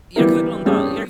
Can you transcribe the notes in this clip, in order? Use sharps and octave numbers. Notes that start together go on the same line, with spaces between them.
E3 G3 B3 E4 A#4
G2 G3 C#4 G#4